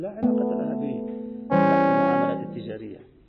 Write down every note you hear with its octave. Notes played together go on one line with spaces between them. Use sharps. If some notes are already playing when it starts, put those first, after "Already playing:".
A3 B3
E3 G3 C#4 C5